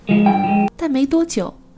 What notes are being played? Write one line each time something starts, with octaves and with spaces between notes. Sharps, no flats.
F3 G#3
G2 G5
F3 G#3